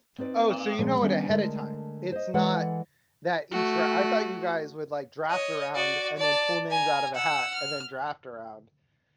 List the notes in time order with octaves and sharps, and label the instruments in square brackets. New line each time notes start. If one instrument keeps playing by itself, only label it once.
[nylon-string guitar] C4 D#4 B4 D5
A#2 F3 G#3 A3 C#4
D#3 G3 B3 C#4 D4
D3 G#3 A3 A#4
C5 D#5
E3 G#3 A4 B4 D5 F#5
[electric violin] A3 F#4
[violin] C#5 D#5
F#4 D5
D5 A5
G#5 A#5
F#5 E6
F6